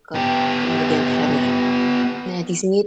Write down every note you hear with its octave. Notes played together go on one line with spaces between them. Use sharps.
B3 G4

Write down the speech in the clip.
ke kemudian hari. Nah, di sini